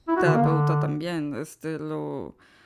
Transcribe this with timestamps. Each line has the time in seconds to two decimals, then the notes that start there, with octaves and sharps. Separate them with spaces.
0.08 E4
0.17 F#4
0.25 D3
0.34 A#3
0.42 D3